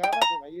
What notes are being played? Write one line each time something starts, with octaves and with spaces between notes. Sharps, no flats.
G5
G#5
A#5